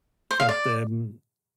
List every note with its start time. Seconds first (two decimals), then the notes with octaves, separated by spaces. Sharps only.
0.31 C5
0.40 F5
0.49 D5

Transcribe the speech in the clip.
för att ehm,